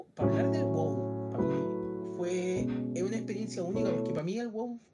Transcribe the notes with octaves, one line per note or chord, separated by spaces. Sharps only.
A2 F#3 C#4
F#3 A3 E4 B4
B2 G#3 C#4
B2 A3 E4 A4 C#5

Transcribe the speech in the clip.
para hablar del WoW, para mí fue una experiencia única, porque para mí el WoW